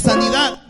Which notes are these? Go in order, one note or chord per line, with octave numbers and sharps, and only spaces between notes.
C4
C#5
F4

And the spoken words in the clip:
sanidad.